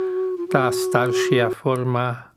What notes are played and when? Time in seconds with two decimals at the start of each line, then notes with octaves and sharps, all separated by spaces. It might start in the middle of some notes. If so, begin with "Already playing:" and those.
Already playing: F#4
0.38 F4
0.48 F#4